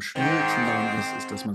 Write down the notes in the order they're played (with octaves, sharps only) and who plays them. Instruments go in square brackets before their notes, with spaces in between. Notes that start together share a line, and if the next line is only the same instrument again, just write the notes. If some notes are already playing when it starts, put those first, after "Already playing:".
[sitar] G#2 D#3 [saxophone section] C4